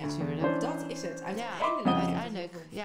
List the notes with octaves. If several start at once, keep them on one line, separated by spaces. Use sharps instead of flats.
D2
E2
E3 C#4 D4 C5
D#5 E5 B5 C6 D6
F2 C#3 D#5 F#5 D#6 G7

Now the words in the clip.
natuurlijk. Dat is het. Uiteindelijk geeft uiteindelijk, het heel veel ja.